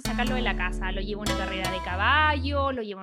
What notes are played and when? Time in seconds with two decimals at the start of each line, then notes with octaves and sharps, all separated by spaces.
0.05 E1 A3
0.27 D2
1.26 B1 E4 C#5
1.65 E4
1.90 E2